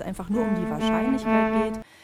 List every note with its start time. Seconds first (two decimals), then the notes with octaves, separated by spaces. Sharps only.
0.34 A3
0.80 A3
1.24 A3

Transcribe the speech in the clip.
einfach nur um die Wahrscheinlichkeit geht,